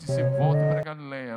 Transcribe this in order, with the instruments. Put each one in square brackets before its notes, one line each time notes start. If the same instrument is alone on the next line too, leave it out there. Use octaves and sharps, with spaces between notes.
[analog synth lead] C3 [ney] C#5
[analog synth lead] B2
C3
[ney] C#5
[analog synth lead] D3
[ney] D#5